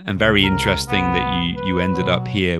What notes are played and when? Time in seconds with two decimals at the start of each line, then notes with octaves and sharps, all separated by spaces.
0.13 C#2 C3
0.43 A#4
0.89 C2 B3
1.57 B4
1.92 B2 F#3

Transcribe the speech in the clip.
and very interesting that you you ended up here